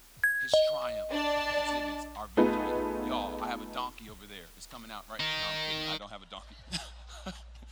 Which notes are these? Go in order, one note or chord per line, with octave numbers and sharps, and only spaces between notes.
G#6
D#5
D4 D5 A5
A3 B3 D#4 F4 G#4 B4
D#3 D#4